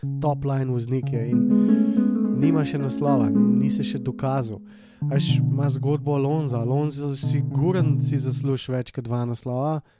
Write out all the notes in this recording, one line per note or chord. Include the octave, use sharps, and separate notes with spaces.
C#3
C#3
B2 D3
G#3 B3
G#3 B3
A3 C#4
G#3 B3
A3
G#3 B3
C#4 F4
A3 C#4
A3 C#4
G#3 B3
D3
F3
B2 D3
C#3
C#3
C#3
B2 D3
C#3
B2 D3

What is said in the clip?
top line voznik je in nima še naslova, ni se še dokazal. Až ima zgodbo Alonso, Alonso si guren si zasluži več kot dva naslova,